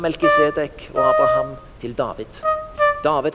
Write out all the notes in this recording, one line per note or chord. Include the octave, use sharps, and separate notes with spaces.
D5
D#5
D#5
D5